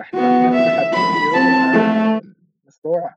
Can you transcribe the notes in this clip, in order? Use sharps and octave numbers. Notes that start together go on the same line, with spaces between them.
B3 F#4
E5
B5
C4 A5
A3